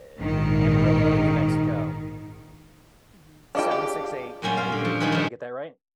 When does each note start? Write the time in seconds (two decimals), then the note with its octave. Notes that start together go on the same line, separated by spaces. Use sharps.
0.17 A#1 G#2 D#3
3.55 D4 F4 G#4 D#5 F5 G5
3.71 G4
4.42 F#2 A#2 G3 C#4 F4
4.57 F5
4.72 D3
4.85 F3
5.00 D#3 G3 D#4 G#4 B4
5.12 G2 F3